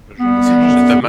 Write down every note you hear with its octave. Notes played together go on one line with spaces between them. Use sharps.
G3 B3
D3
F#2